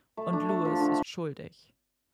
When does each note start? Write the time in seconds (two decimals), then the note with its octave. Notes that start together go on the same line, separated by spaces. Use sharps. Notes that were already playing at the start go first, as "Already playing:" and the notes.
0.17 A3
0.33 D4
0.49 A3
0.65 F3
0.80 D3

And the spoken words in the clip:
und Louis ist schuldig.